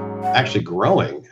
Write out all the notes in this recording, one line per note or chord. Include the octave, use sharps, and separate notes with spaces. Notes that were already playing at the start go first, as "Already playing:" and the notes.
Already playing: G#2 F#3 C#4 G#4 C#5
F#5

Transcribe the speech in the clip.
actually growing.